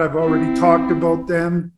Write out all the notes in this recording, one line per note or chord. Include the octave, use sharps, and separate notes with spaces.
C4 E4